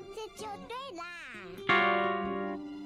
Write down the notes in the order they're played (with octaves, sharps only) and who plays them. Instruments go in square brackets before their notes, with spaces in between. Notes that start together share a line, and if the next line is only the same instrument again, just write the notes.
[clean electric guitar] G3 F4 F#4 C#5 D5 F5